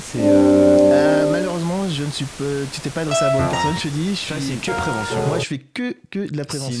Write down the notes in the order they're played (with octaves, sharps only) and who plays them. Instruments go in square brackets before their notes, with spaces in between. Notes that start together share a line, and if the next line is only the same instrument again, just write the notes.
[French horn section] G3 C4 D4
[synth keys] E5
F2
A#5
[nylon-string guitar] F#3 F5 [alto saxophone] A#4
[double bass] B2 G#3 [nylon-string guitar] F#4 A4 C#5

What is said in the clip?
C'est euh, Euh, malheureusement, je ne suis pas. Tu t'es pas adressé à la bonne personne. Je te dis. Je suis- c'est que prévention. Moi, je fais que que de la C'est prévention.